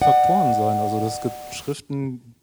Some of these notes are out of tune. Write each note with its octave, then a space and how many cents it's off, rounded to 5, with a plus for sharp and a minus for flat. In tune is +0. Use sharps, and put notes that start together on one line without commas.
D5 +40 F#5 +0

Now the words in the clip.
Faktoren sein. Also es gibt Schriften,